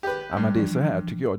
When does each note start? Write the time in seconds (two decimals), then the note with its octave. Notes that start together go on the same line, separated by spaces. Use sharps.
0.03 G4 B4
0.37 G2
0.56 E3 F3 D4